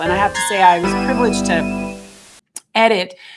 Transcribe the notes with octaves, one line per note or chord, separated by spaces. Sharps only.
G1 E2 C5 D5
A#5 C6 F#6 G#6 A6
G1 G3 B3 E4 D#7 E7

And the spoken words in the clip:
And I have to say, I was privileged to edit